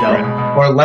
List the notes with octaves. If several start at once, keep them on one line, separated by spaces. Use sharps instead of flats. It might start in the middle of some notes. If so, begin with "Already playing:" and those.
Already playing: A2 G#5 B5
G#3
B2
B2